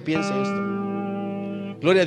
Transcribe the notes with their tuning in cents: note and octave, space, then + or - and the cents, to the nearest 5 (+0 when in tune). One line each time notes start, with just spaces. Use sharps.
G3 +25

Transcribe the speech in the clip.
piense esto. Gloria a